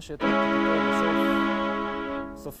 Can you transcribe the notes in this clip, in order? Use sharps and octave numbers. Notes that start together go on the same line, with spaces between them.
G#3 C#4 E4